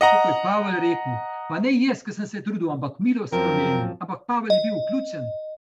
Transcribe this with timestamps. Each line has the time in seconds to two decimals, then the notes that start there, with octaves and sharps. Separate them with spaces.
0.01 D#5 F#5 A#5
3.33 F#2 F3 C4 A#4
4.50 D#5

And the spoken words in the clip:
Kot je Pavel rekel, pa ne jaz, ki sem se trudil, ampak milost v meni. Ampak Pavel je bil vključen,